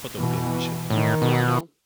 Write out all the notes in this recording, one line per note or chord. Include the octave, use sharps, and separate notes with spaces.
B2 E3
A2 D#3
B2